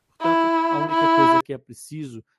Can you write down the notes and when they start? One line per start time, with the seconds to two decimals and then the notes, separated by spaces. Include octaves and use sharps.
0.21 E4
0.90 E4